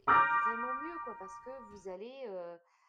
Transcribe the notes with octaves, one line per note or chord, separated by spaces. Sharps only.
A#5 D6 F6 G6 A#6